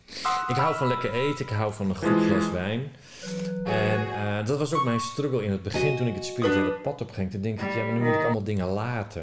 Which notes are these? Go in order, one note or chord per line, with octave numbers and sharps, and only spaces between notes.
F#5 C6 D#6 E6
B5 E6 F6
E3 F3 G#3
E3 F#3 B4
F#4 G#4
C#6
F#4 D#5 G#5
D4 B4 D#6
G3
D#3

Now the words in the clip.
Ik hou van lekker eten, ik hou van een goed glas wijn. En eh, dat was ook mijn struggle in het begin toen ik het spirituele pad opging. Toen denk ik, ja, maar nu moet ik allemaal dingen laten.